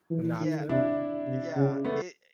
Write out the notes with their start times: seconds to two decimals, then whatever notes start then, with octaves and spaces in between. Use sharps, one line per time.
0.11 E3
0.40 D#3
0.69 C3 D4 E4
1.27 C3
1.56 C#3
1.85 A3 B3